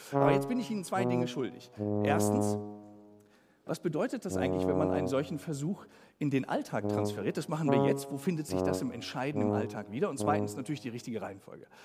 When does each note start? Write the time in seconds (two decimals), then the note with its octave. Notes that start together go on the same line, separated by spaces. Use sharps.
0.13 C#3
0.96 B2
1.79 G#2
4.31 F#2
6.83 G#2
7.66 C#3
8.50 F#2
9.35 G#2
10.18 G#2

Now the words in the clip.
Aber jetzt bin ich Ihnen zwei Dinge schuldig. Erstens, Was bedeutet das eigentlich, wenn man einen solchen Versuch in den Alltag transferiert? Das machen wir jetzt. Wo findet sich das im Entscheiden im Alltag wieder? Und zweitens natürlich die richtige Reihenfolge.